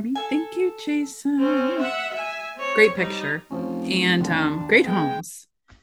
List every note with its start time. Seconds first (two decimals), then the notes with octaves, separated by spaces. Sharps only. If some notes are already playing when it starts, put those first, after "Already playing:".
0.15 A4 G#5
1.39 C4 C#4
1.78 E5 F#5
2.12 E5 G#5
2.56 C4 C#5
2.95 G3 D#4
3.51 F1 F3 C#4
4.21 D#2 D4
4.84 G#3 B3 G5